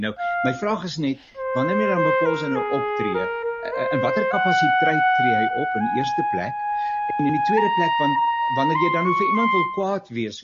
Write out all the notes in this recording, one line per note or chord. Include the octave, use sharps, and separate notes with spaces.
F5
C5
C5
A#4
G#4
A#4
A#4
C5
F#5
F#5
F#5
G#5
G#5
A#5
A#5
C6
C#6
C6